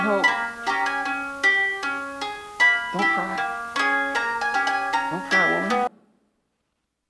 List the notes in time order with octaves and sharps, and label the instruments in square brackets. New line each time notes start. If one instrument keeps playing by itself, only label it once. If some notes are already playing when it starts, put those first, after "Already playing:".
Already playing: [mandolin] C#4 G4
B5
A#3 A#5
C#4 G4 A#5
G#5
C#4
G4
C#4
G#4
A#3 B5
E4 G4
A#3
C#4 G#4
A#3 A#5
G#5
C#4 G4
G#5
C#4 A#5
E4 G4
B3